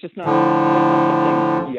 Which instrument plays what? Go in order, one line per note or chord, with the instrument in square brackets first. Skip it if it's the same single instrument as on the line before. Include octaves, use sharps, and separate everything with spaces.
[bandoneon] A2 D3 F3